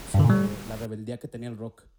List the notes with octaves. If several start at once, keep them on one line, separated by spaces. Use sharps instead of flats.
G2
D3
A#2
G3